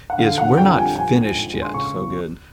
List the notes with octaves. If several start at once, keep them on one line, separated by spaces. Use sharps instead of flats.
F#5
D3 F5
F2 F#5
F2 G5
G3 G#5
F3 G#5
G#2
G#2
G#3
C6
C#3 C#6
E2